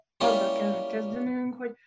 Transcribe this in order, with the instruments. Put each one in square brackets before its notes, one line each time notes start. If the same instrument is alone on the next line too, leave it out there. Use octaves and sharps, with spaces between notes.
[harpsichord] G3 A#3 C#4 E4 F4 G4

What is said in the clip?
azzal kellene kezdenünk, hogy